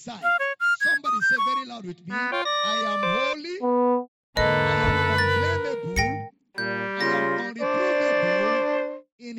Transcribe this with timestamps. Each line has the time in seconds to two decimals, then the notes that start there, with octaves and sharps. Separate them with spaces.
0.23 F5
0.39 C#5
0.60 F6
0.81 G#6
1.05 D#6
1.21 G6
1.38 C#6
2.12 B3
2.32 F4 C#5 G5
2.45 D5 A#6
3.03 C5 D6
3.62 B3
4.37 E2 G#2 D3 A#3 A4 B4 D#5
4.83 F#2 C#3
5.18 A#4 A6
5.96 G#2 D#3 G5 A#6 C#7
6.58 A#2 G3 G6
7.01 C#3 F4 C6 A#6
7.61 D4 C5 D5